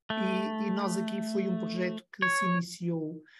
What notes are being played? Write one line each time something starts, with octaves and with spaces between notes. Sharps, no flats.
A3
C#5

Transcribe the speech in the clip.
E, e, nós aqui foi um projeto que se iniciou